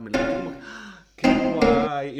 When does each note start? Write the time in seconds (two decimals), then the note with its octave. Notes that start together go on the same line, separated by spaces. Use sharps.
0.14 C#4 F4
1.24 C4 D#4
1.62 A#3 C#4